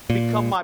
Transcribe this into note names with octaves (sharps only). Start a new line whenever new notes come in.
A#2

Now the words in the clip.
become my